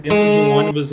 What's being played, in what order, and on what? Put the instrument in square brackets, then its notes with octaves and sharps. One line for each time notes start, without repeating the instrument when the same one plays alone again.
[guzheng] G#3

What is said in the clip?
dentro de um ônibus